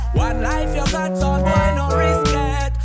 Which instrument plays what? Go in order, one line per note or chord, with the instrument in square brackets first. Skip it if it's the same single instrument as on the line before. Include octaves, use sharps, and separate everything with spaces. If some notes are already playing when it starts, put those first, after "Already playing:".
[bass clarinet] G#2
[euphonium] D#3
F#3
[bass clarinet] G3
[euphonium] E3 [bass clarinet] A4
[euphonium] D3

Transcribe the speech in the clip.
One life you got, son, boy, no risk it.